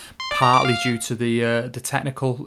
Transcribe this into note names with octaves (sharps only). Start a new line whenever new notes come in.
C6
D5
A#5
D6
F5